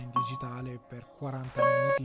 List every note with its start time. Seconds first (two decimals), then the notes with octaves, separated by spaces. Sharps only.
0.16 C#6
1.59 C#5 D5 C#6